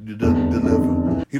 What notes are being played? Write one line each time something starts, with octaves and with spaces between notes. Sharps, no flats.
F1 E2 D3
F1 E2 D3
E3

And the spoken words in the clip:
d- deliver. He